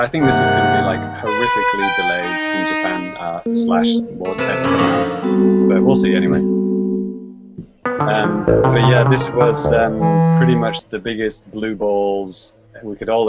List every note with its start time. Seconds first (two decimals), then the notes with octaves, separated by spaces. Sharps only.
0.20 G2 C3 D#3 A#3 F#5
1.26 B4
1.80 G5
2.22 D#4
3.46 A#3
4.25 A3
4.38 C3 B4 A5
4.64 F#2 A#2 C#4 E4 G4 B5
4.78 A2 D3 F3 D#4 F#4
5.22 G3 B3 C4 F#4 A4
7.86 B3
8.00 D3
8.24 F3
8.48 A1
8.64 C3
8.84 C3
9.06 C#3
9.21 A#4
9.41 D3
9.65 D2
10.00 E3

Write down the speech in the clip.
I think this is going to be like horrifically delayed in Japan uh, slash won't ever come out, but we'll see anyway. Um, but yeah, this was um, pretty much the biggest blue balls we could all